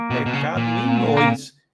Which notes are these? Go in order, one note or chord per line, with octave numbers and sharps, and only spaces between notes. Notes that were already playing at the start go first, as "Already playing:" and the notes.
Already playing: A#3
B2
B2
C#3
A#2
A#3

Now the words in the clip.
pecado em nós,